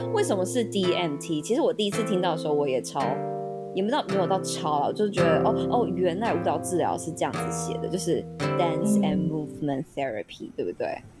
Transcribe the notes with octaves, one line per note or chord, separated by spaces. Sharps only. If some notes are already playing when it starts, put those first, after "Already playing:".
Already playing: A#2 A3 C4
E3 A3 E4
E3 A3 C4
D3 G3 A#3
C3 E3 A3 D4
F2 C3 E3 G3 C4
A2 F3 C4 G4
E2 E3 A#3
D3 G3 C4 E4